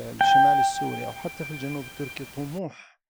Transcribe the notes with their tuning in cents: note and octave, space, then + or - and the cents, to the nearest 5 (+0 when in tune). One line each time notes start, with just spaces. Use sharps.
G5 +10